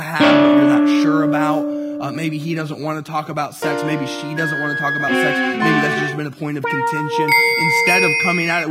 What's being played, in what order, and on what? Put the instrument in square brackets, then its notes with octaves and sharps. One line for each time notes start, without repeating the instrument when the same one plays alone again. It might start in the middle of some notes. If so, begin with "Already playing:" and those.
[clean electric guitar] D4 C#5 E5
[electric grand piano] D4 F4 A#4
[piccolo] G#6
[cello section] C4 F#4
[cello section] A3 F#4 G4 [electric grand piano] F#5 C6 [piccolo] A6
[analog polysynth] A#4
[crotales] C7 C#7
D#7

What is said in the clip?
have, but you're not sure about. Uh, maybe he doesn't want to talk about sex. Maybe she doesn't want to talk about sex. Maybe that's just been a point of contention. Instead of coming at it